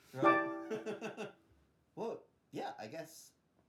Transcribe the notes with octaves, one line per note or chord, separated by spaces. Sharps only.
E4 G4 D5 G5 A5 D6